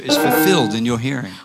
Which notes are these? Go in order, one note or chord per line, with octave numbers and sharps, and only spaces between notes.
D4
D#3
B3
D#3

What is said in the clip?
is fulfilled in your hearing.